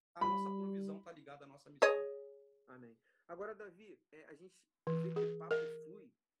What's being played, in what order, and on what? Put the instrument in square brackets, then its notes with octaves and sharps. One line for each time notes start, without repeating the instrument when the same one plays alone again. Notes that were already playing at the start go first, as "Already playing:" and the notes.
[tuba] G3 [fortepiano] B5
[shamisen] G#4 C#5 D#5
[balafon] E3
G#4
A#4